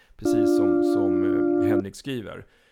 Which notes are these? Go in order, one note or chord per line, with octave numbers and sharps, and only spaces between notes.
D4 F4